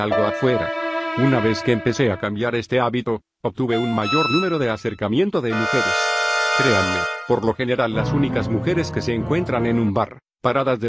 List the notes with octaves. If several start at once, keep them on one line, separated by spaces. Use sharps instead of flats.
E4 D5 E5
F5
E6
A4 B4 D5 D#5 F5
F#1 B1 D3 D#3 F#3 B3
B1 F#2 A#2 F#3 A3 C4
F2 A#2 D#3
D#2 A2 C3 F3 A3
D#3 F3 G#3 A#3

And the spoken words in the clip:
algo afuera. Una vez que empecé a cambiar este hábito, obtuve un mayor número de acercamiento de mujeres. Créanme, por lo general las únicas mujeres que se encuentran en un bar, paradas de